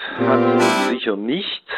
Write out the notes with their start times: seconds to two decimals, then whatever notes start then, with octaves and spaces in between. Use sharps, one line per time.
0.19 A#2 B3 C4 F4 G4
0.59 G3 D4 E4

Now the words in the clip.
hat sie ihm sicher nicht.